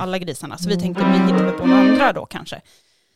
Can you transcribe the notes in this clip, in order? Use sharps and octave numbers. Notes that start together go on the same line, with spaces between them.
F3
F#3 G3 C4 E4
D#3 A#4
C4 D#4 C5 D5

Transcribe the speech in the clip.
alla grisarna. Så vi tänkte vi hittar väl på några andra då kanske.